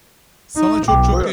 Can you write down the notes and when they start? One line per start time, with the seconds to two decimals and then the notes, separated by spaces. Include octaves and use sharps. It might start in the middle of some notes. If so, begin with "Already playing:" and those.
0.56 D#4
0.88 B1 G5 D6